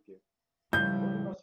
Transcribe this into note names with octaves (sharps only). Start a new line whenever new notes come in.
C#2 A2 F3 G3 A3 G6